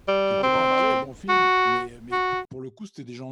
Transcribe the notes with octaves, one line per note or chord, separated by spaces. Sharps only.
G3
C4
F#4
F#4